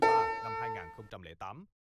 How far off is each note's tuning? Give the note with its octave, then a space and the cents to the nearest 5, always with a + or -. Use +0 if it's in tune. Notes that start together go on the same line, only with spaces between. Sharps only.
A4 +30